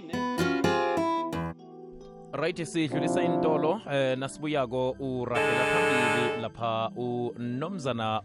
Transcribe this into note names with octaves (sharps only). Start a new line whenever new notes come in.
B3
C#4 D4 F4 F#4
C4 F4 G4 G#4 C5
E4
E2
C3 F3 C4 D4 E4 F4
D3 G#3 A4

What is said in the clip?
next to him. Right sidlulisa intolo eh nasibuyako uragela phambili lapha unomzana